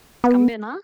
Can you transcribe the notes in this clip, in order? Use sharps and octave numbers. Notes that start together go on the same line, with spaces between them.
B3